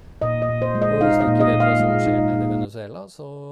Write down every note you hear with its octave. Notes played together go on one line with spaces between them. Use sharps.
A#2 D#5
D#5
A#2
C5
G#3
D#5
D#4 F5
D#5
A#2
D#5
A#2
F5
G#3
D#4
A#2